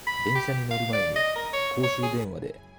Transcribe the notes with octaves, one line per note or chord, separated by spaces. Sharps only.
B5
G4
F5
D5
D#5
A#4
C#5
C#5
G#4